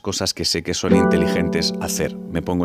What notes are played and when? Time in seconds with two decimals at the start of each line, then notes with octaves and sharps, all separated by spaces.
0.89 F#3 A3 G4 B4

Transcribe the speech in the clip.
cosas que sé que son inteligentes hacer. Me pongo